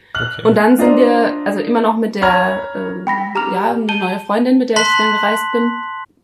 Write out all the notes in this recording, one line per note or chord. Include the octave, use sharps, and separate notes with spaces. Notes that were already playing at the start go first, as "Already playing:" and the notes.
F6 F#6 F#7
D4 F4 C5 D5 D#5 A#5
C#5 A#5 B5 F6 G#6
G5 B5 A#6 B6
G4 A#5 D6 F6 F7
A5 G6 D#7 G7
A5 C6 F#6 B6 F#7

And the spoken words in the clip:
Okay. Und dann sind wir, also immer noch mit der, ähm, ja, eine neue Freundin, mit der ich dann gereist bin,